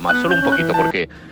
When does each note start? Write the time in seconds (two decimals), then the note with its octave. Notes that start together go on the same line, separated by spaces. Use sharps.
0.09 B3 F#6
0.26 C#4 G6
0.42 C#4
0.52 F#6
0.57 E3
0.74 E3 A5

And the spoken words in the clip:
más, solo un poquito, porque,